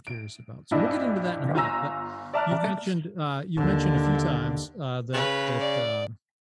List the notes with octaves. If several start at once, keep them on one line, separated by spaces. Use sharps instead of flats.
D7
A#1 G2 D4 E4 D#5
G1 F4 G#5 A#5 E6 A#6
D5 E5 A5 A#5 F6 F#6
D#2 D3
C#3 B4
D5